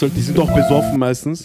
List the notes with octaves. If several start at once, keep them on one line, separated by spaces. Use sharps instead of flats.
F3
F3
A2 E5
F5
A2 E5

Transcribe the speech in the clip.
Halt die sind doch besoffen meistens.